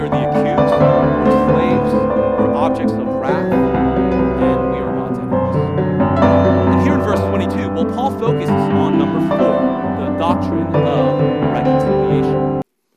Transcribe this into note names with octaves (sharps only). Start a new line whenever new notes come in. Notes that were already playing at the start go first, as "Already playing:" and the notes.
Already playing: D2
D2 D5 F#5
A3 D5 F#5
D2 B4 D5
D5
D2 C5 E5
D2
A3 C5
D2 B4
A2 B4
A2 C5
D5
A2 C5
A2 B4 D5
C4 B4
A2
C4
F#3
C2 B4
C2
F#3
B4
C2
C2 C5
F#3
C2
B2
F#2 C5
D3
F#3
F#2
E5
F#2 B4 D5
F#3
F#2
F#2
G2 B4 D5
G2
G2
A3
G2
D3
G2
G2
E3
E3
D5
B3 C5 E5
B3
F#2
D4
F#2
E3
D3 B4 D5
C4
D3
D2
C4
G3
D3
C4